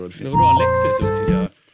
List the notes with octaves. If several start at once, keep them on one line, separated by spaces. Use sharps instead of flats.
A#1 F2 A#5
C5
G2 A4
F#3